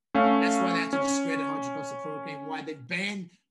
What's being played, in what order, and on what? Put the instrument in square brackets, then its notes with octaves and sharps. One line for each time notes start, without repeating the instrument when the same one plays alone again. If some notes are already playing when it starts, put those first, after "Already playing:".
[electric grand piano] A3 C#4 F5
C#4